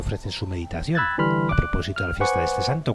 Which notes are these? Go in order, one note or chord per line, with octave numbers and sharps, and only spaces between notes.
B5 E6 F#6 G#6 A6
D3 E3 G3 B5 C6 F6
D6 F#6
F6
B4 C5 F#5 G#5 C#6 D6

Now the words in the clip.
ofrece en su meditación, a propósito de la fiesta de este santo,